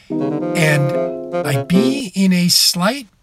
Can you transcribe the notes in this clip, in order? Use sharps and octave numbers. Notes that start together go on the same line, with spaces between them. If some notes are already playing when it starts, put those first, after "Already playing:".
D#3 G3 B3 D#4
C#3
D3
F3
C4 F4 G#4 C5 E5
F3
D3
C#3
C3 A3 C4 F4 G#4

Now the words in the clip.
And I'd be in a slight